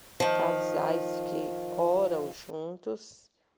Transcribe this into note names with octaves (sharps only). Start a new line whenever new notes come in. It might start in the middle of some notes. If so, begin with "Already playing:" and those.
D#3 F3